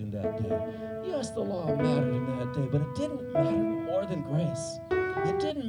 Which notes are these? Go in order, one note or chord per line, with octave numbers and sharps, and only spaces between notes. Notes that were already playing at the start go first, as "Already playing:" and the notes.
A3
A3
A3
B3
E4
F#4
G4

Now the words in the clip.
in that day. Yes, the law mattered in that day, but it didn't matter more than grace. It didn't